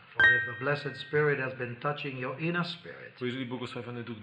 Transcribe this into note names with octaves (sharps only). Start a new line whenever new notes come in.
G6 A#6